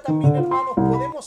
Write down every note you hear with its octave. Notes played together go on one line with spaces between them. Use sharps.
D#3
D3
F4
C6
C2
B5